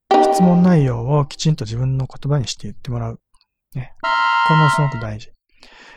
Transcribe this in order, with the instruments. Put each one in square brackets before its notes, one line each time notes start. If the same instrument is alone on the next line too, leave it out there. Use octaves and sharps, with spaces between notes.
[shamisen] D#4 G4
[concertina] E5 A#5 C6 E6 F6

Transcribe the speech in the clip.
質問内容をきちんと自分の言葉にして言ってもらう。ね。これもすごく大事。